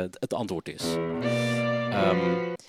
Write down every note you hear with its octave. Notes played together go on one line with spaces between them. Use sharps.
E2
B2 A#3 D5
F3 F#4 B4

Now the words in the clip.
het antwoord is. Ehm,